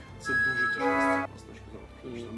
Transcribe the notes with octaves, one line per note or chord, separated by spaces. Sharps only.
E6 G#6
C#4 G#4 B4 E5